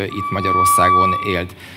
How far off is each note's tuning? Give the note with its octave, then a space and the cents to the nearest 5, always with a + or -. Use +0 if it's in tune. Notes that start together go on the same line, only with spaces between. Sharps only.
D6 -35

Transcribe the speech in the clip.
itt Magyarországon élt.